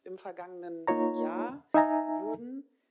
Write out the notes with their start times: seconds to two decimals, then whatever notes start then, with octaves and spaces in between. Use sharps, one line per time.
0.87 A#3 D#4 F4 C#5 A#5
1.74 D#4 E5 G#5 A#5